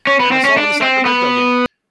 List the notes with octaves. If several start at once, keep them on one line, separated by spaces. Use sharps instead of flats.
C#4
B3
C4
C#4
D4
C4
B3